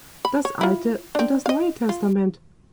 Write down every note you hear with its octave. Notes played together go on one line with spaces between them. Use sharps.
B5
C#5
E4 F4
C4 D4
D#5 F5
F4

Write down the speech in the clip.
das Alte und das Neue Testament.